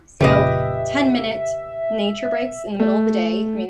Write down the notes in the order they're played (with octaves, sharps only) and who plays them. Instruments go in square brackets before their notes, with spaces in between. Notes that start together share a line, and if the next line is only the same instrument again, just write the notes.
[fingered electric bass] F1 [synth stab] A#2 C#3 [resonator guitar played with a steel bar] G4 B4 D#5 [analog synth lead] E5
[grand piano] A3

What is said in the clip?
So 10 minute nature breaks in the middle of the day. I mean,